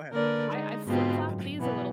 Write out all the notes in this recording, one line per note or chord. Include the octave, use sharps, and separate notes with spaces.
D3 A#3 A#4 B4 D5
G#3 D#4
G#2 B2 D3 B3 C4 F4
F#2
B2 E3 B3